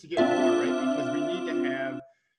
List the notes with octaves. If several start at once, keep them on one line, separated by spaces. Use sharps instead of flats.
C4 D4 F4 E5